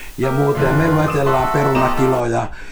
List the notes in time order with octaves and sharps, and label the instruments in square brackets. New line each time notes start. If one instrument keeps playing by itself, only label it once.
[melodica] G4 A#4 E5
[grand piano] F#2 D3 E3 [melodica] F4 F5
[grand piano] D6 D#6 E7
[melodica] F#4 A4 E5 [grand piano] C6 F#6
[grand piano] B1 A#5 E7 [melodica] F4 G4 D#5
[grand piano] F4 [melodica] A4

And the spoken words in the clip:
ja muuta. Ja me luetellaan perunakiloja.